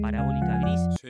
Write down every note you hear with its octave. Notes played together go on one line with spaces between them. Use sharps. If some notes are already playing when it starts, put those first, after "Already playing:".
Already playing: D2 G#3
C#3 F5 G#5
F3 F#5
G#5
F2 D5 F#5